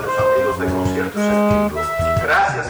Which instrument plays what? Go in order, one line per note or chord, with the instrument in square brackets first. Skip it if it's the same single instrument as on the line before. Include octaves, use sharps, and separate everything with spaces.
[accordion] C5
F#2
G#3
E5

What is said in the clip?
los amigos de Concierto Sentido. Gracias